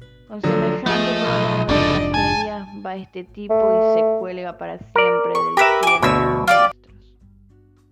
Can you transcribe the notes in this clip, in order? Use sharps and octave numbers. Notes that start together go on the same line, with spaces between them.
D3 F3 F#3
F3 A3 G#4 D#5
B1
F1 G#2 C#3 D4 A4 D5 D#5
G#5 A5
A3
A#4 D5
C#6
G4 A#4 B4 E5
G#5 D6
D2 B2 C#5 E6
F4 G4 D5